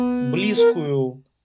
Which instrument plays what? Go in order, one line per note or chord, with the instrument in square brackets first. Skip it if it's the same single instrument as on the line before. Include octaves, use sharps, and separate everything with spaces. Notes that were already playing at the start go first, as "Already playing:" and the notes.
Already playing: [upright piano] B3
[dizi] A#4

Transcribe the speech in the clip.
близкую,